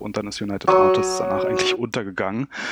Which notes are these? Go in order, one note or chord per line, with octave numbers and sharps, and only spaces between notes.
F#3 C#6 D#6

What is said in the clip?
und dann ist United Artists danach eigentlich untergegangen.